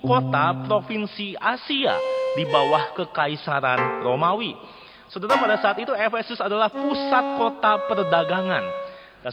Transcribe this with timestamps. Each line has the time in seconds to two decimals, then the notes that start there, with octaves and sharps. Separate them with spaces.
0.04 C3
1.87 C5
2.48 A#4 A5
3.77 A#3 G4 A4 C5
5.30 C4 C#4 E5 F#5 A#5
6.74 C#4
7.66 C#5